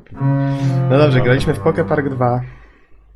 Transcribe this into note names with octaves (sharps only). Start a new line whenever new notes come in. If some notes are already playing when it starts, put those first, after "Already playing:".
C#3
C3 F3
G2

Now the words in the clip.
Kitty. No dobrze, Dobra. graliśmy w Poke Park 2.